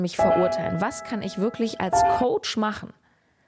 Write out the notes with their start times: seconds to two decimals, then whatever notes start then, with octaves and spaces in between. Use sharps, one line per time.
0.19 E5 G#5
1.93 F5 A5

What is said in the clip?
mich verurteilen, was kann ich wirklich als Coach machen,